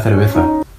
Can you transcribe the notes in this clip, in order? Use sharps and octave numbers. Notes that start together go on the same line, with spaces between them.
C#4
D#4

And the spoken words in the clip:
cerveza.